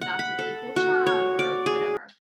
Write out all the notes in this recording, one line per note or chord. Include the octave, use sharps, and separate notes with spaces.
F#5
B5
A4
F#4
C#5
D5
G#4